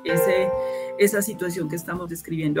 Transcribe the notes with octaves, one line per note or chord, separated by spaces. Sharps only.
A#4 C5 G5 A5